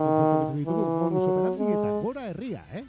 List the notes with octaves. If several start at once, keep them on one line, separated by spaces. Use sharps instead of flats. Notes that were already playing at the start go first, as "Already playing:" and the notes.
Already playing: D#3
E3
F#3
G#3